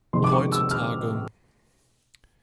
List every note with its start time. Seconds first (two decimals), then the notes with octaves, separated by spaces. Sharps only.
0.13 F2 C3 D#3 G#3 C6
0.24 D6
0.33 C#6
0.52 E6
0.71 F6